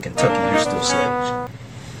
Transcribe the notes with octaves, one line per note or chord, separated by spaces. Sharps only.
A#3 D#4
D4
D4
D#4
B3 D4
C4
C#4